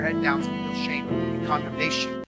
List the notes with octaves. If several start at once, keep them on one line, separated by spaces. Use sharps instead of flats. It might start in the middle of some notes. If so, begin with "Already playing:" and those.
Already playing: G1 G2 E3 A3
E4
B3
E2 B2 F3 A3 E4
F3
C4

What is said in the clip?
head down and feel shame and condemnation.